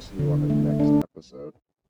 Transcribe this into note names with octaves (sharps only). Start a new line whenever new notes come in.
D3
A3
D4